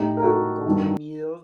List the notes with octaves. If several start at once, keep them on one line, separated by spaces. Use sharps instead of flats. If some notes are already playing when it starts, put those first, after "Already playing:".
Already playing: A2 D#4 G4
A#4
F#4 A4
G2 D#3